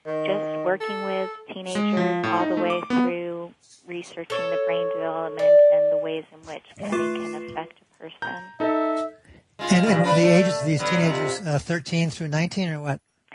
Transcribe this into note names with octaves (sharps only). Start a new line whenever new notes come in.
D#3
A4
G#3
F3
A2
D#4
A3
D6
B3
A4 C#5
D5
A3 F4 B4 D6 C7 E7
A#5 G6
D#4 A4 E5
G#3 F4
G2 A#2 D#3
D4 B4
A3
D3 F#3 B3
F2 C3